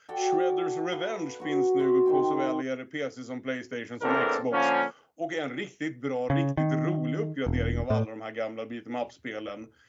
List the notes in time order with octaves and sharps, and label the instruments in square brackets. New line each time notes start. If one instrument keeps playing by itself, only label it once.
[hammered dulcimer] F#4 A4 D5 G5
B4 F5
F#4 C#6
F#4 C5 E5
D#3 C5 G5
[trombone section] A1 E2 C4 D4 A4 A#4
D3 F3 A#3 C#4
[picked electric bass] C#3
D#3
E1
A2